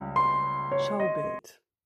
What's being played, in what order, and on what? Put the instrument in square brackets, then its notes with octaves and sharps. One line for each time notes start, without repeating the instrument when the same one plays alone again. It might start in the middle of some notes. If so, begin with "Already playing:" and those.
Already playing: [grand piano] C#2 C#3 G3
[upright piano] C6
C#5
D#5